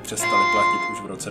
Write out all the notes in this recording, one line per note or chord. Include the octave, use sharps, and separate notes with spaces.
F4 C6